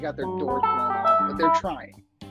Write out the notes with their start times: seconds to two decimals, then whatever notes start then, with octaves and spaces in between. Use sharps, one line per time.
0.22 F#3
0.48 B3
0.63 A4
0.90 G4
1.05 E5
1.20 G2
1.43 E4